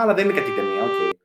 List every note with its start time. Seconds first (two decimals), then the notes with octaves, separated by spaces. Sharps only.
0.25 G4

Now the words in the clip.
αλλά δεν είναι κακή ταινία, οκ.